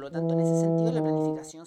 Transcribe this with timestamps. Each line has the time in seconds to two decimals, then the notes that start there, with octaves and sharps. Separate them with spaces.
0.13 E3
0.92 D#3